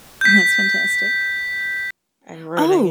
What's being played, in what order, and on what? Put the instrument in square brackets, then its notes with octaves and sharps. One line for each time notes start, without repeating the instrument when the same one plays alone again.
[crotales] G6 B6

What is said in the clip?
That's fantastic. and ruining Oh.